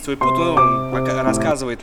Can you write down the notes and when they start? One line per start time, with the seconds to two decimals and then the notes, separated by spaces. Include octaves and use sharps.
0.21 C3 C6
0.57 C3 D6
0.92 C3
1.27 A2